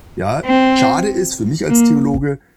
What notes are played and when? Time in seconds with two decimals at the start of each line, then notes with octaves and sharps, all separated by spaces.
0.45 C4
1.70 A#3